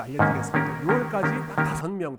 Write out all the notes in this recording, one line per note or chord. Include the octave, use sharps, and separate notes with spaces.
G#2 D#3 A#3 C#4
D#3 A#3 C#4 G4 A#4
D#3 A#3 C#4 G4 A#4
D#3 A#3 C#4 G4 A#4
D#3 A#3 C#4 G4 A#4